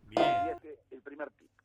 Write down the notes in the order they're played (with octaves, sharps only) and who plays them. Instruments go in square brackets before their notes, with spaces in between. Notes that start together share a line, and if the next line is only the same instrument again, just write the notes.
[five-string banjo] F4